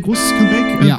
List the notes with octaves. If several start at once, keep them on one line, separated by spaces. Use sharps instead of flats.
A3 C4 E4 D5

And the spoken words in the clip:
großes Comeback, äh, Ja.